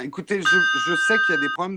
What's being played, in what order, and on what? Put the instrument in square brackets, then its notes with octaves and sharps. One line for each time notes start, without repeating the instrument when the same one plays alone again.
[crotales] D#6 G6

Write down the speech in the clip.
Écoutez, je, sais qu'il y a des problèmes